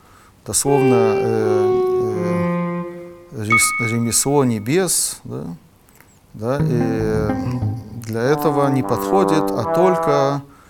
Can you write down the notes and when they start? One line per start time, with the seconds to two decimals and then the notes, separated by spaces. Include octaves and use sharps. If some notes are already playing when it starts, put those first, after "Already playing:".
0.69 G4
1.39 F#4
2.12 F3
3.50 D#6 C#7
6.60 D#3
6.81 C4
7.00 G#1
7.14 D#1
7.29 C4
7.46 B2
7.62 G#2
8.25 D3
8.83 G2
9.62 E3